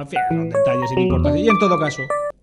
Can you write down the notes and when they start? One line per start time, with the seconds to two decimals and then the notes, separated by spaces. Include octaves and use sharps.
0.16 F#5
0.31 E3
0.55 C#5
0.82 A#5
0.97 F#3
1.10 E2
1.25 D4
1.50 D6
1.87 B6
2.10 D5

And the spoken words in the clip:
en fin, son detalles sin importancia. Y en todo caso,